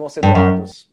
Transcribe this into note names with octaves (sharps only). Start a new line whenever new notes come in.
G2
F#2